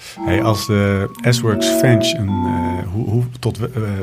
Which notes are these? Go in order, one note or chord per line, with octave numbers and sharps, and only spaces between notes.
G3 A3 E4 A#5
C#6
A#3
A#3 E4 F#4 C#5 E5
F#3 B3 F4 A5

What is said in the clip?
Hey, als de S-Works Fench, een, eh, hoe, hoe, tot, eh,